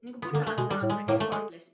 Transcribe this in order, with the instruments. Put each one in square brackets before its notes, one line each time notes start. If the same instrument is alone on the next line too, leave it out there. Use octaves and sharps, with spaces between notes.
[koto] B3
[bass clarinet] D3 [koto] A#3
[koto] A3
[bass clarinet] B2 [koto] G#3
[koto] G3
[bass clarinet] A2
[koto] G#3
[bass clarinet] A2 [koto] A#3
[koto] A3
G#3